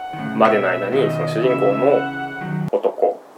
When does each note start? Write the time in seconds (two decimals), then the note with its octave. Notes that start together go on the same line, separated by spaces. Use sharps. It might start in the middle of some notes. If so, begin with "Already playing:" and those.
Already playing: F#5
0.13 D#3
0.18 A2 C#3
0.43 B2 E5
0.92 B2 D#3 D#5
1.42 C#3 E3 E5
1.91 F#5
2.41 D#3 F#3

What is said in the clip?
までの間にその主人公の男